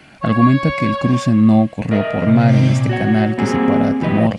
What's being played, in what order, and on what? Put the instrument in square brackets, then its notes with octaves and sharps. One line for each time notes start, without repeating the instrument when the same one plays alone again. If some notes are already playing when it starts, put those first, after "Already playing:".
[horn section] C#5
[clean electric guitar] A#4 D#5 E5
C3
A#2
F#4 C#5 F#5
G3 A#3 C4 F#4 G#4
F2 E3 G4 B4 D#5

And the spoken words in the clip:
argumenta que el cruce no ocurrió por mar en este canal que separa a Timor